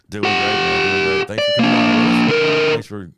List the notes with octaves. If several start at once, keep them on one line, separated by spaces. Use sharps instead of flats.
G4 F#5
D5
A#3 D4
D3 A#4